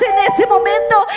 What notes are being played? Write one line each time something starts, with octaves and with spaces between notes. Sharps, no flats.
G5
B5
A#4
D5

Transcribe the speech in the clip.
en ese momento